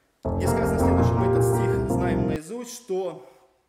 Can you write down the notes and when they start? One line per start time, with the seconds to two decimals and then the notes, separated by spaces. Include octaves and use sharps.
0.25 F1
0.43 F2 C3 A#3
0.62 F1
0.79 F2 C3 A#3
0.98 A#2
1.17 A#3 G4
1.35 A#2
1.53 A#3 G4
1.72 C2
1.90 C3 F3 A#3 F4
2.08 C2